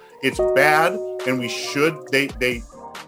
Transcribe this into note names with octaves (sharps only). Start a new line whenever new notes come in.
F#4 D#5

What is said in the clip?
it's bad and we should they they